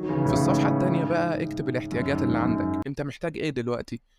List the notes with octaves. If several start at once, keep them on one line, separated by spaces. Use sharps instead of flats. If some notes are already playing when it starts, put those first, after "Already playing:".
Already playing: D#3 F#3
C#3 E3
A2 C#3
G#2
F#2
G#2
F#2
F#2